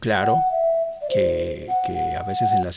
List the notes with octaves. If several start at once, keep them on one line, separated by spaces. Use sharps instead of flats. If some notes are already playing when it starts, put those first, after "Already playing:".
F#5
E5
D5
C5
F#5
F#5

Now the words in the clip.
claro que, que, a veces en las